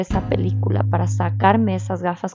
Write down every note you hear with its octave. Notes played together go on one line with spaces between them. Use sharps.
G#2 C4